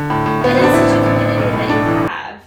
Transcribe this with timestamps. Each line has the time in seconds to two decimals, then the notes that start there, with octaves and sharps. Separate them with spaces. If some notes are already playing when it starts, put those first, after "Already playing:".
Already playing: D3
0.10 A2
0.26 A2
0.41 A2 B3
0.54 A1 C4
0.64 D4
0.74 A1 E4
0.89 A1
1.06 A1
1.21 A1
1.38 B1
1.53 A2
1.69 A2 D4
1.86 E3